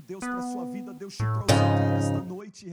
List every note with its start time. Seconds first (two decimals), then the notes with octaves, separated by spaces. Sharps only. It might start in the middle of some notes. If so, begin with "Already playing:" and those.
0.22 B3
1.20 A2
1.48 F2 G#2 C#3 D#4